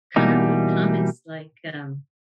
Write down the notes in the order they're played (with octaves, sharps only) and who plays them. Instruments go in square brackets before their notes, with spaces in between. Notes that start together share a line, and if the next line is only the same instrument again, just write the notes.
[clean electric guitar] B2 E3 G3 A#3 D#4